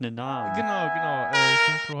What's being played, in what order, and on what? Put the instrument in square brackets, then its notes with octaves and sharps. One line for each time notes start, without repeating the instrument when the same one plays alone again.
[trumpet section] B3 E5 G#5
[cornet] A#4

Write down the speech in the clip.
einen Namen. Genau, genau. Äh, die Filmcrew